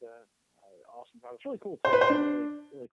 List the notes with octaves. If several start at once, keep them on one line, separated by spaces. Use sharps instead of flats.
C5
B4
C5
D4